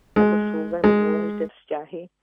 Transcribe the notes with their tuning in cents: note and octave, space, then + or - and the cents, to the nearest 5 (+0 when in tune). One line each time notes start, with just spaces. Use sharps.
G#3 +15
G#3 +0